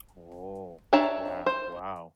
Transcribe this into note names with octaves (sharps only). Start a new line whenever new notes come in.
D4 C#5 E5 A5 A#5
C5